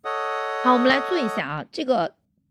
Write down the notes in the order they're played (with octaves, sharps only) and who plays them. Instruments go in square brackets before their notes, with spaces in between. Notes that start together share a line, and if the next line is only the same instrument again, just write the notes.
[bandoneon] A4 C#5 D#5 F#5 D#6